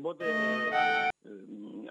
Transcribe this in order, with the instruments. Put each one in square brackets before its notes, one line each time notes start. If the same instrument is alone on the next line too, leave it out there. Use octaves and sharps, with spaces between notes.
[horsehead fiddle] A3 D#5
[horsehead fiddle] A4 G5 [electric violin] F#5 D7